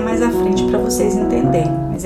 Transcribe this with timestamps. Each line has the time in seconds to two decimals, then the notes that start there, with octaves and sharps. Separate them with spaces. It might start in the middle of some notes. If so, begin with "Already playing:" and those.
Already playing: F#3 B4
0.11 E4
0.33 F#3
0.55 B2
0.77 B3
0.99 F#3
1.21 E4
1.43 C#3
1.65 E4